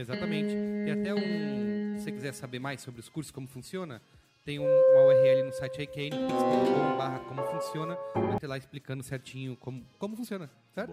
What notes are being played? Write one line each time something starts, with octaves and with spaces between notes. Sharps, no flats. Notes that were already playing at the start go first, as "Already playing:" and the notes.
G#3
G#3
C5
C4
B2
C3 G3
F4 F#5
A4 C#5
A1 A2 F#3 G#4 G5